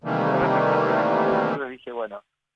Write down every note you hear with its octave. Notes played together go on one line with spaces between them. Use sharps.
C3 D#3 E3 G3 A3 A#3